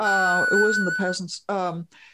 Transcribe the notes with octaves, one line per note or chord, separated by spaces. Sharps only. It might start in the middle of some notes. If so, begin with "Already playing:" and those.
F#6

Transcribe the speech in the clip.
Uh, it wasn't the peasants. Um,